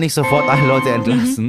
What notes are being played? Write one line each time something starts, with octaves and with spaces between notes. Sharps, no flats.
D#3 B3 C4 C5 A5 C6 C#7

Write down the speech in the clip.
nicht sofort alle Leute entlassen.